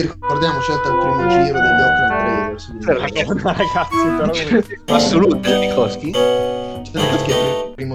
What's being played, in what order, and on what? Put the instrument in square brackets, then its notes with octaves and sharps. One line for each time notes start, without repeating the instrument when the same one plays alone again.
[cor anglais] B4
[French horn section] C4 F4
F#3 F4
[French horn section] D#2 B2 F3 [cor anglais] F#5
[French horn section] G3 [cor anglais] A3
[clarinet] B5
[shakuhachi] E4 [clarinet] C#6
[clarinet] B3
[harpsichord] D#2 D3 F3 G#3 C4
C2
G3 B3 D#4
B2 B3 C#4
C#2 G#2 A3 G4 G#4 B5
A3 D#4 G4 B4 A#5